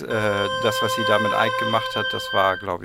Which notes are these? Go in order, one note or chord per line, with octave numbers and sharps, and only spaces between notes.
C5 G6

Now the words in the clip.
äh, das, was sie da mit Ike gemacht hat, das war, glaube